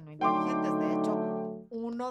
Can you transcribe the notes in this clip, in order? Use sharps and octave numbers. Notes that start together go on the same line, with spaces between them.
D3 F#3 A3 D#4 G5 C6 D6